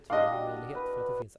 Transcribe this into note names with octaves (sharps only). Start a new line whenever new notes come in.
G3 D4 D#5 F5 D6
F#4
B4